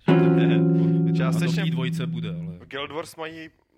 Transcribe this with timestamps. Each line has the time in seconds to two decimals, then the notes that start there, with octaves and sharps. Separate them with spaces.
0.08 E3 F#3 C4 C#4 F4